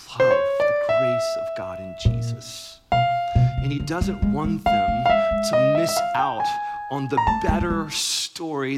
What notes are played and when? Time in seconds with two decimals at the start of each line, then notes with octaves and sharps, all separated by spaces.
0.20 C5
0.31 C#5
0.60 D5
0.89 E5
2.05 A#2
2.92 B2 F5
3.35 B2
3.57 C3
3.80 D3
4.01 G3
4.22 G#3
4.44 G#3
4.66 G#3 F5
4.88 A3
5.06 F5
5.09 G#3 E5
5.31 G#3
5.53 D#5
5.75 E5
5.89 E5
5.97 F5
6.19 G5
6.40 G#5
7.17 A#5
7.27 A3 A5
7.48 G#3
7.61 G#3
7.70 G3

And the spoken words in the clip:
love, the grace of God in Jesus. And he doesn't want them to miss out on the better story